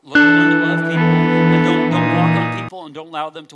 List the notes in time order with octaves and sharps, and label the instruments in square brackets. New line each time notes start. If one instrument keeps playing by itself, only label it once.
[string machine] E3 [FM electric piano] D4 [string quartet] A4 [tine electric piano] F#6
[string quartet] B3 A4
A#2 D#4 D#6